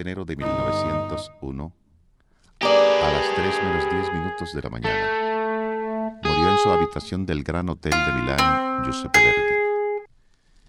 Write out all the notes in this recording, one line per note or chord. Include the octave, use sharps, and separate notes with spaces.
G1 D#4
A#3 G4 G#4 B4 D5
A3
G#4
F4
C4
G#4